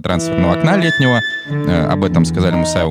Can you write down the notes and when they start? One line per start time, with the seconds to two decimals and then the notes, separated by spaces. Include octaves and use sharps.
0.13 E3
0.85 A6
1.45 D3
2.06 E2
2.49 D#4